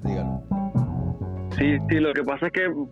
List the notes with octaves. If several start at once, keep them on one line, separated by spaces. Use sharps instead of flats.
C2
G3
B2 D#3 G3 A#3
F1 B1 F#2
F#2
G#1 A2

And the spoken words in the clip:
Dígalo. Sí, sí, lo que pasa es que